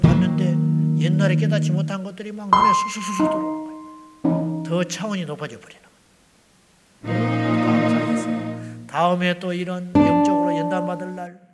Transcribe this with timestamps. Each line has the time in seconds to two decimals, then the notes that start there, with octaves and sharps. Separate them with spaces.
0.03 D#3 F#3 A#3
2.53 C6
3.20 D#4
4.24 E3 C#4 D#4
7.04 A#2 F3 D#4
9.95 D4